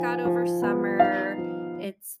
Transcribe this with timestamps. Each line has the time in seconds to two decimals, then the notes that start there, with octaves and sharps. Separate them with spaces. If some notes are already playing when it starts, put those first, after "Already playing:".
Already playing: F3 D#4 G#5
0.25 F3
0.62 B3
0.99 D#4 F5
1.38 F3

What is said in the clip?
got over summer. It's